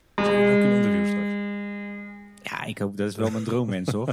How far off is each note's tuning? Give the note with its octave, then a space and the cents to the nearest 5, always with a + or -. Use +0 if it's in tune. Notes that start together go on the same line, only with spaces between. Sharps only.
G#3 -35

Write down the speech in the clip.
Zou je dan kunnen interviewen straks? Ja, ik hoop, dat is wel mijn droommens hoor.